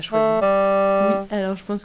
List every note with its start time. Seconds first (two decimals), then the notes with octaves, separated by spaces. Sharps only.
0.12 A3
0.42 G3